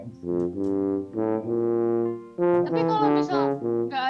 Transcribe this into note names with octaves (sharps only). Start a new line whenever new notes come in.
F2
G2
A2
A#2
F3
E3
D3
C#3
A#2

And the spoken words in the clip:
aja sih? Gitu loh. Karena tapi kalau misal nggak